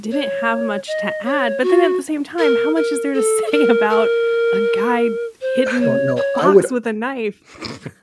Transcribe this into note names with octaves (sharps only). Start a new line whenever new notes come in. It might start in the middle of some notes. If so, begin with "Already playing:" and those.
C#5
D#5
C#5
F#4
A#4
A#4
A4
A4
A#4
A#4
C5
C5
C#5
C#5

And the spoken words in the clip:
didn't have much to add. But then at the same time, how much is there to say about a guy I hitting know. a I would box with a knife?